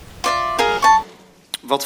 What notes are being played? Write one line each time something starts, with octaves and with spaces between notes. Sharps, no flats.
F4 D5 E5
G#4 A#4 F5
A5 C#6